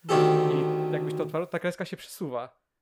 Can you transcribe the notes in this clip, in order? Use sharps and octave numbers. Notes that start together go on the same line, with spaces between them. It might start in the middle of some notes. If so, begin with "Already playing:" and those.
D2 D#3 C4 G4 A4